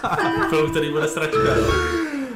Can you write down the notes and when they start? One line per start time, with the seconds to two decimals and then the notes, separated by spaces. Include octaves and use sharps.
0.20 E4 B5 G6
1.33 C2 G#2 A4 E6
1.69 D#2 A#3 C#6 F6